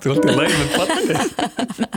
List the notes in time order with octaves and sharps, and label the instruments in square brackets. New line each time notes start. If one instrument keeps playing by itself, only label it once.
[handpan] D4 D#4 B4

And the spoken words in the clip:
þú er alltaf í læg með falli